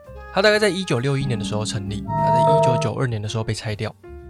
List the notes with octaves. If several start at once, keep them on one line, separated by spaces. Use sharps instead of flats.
G#4
A1 G3 C#4
A2 D#3 G#3 E5 A#5
A#4